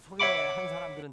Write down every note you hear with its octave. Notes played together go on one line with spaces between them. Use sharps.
C#5 E5 F#5 B5 D6